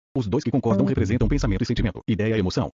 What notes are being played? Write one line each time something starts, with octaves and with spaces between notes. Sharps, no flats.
G3
F#2
E1
E1